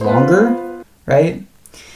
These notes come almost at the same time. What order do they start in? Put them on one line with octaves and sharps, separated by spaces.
C5 B3 B4 F4